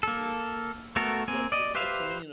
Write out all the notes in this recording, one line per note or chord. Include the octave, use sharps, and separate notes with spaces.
A#3 A4
A3 B3 F#4 A4 A#4
A#3 C4 G#5
D5 D#5
G4 B4 C5 E5 F5